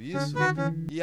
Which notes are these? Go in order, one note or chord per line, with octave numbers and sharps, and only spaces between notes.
D3 C#4
D#3 F#4 B4
E3 C#4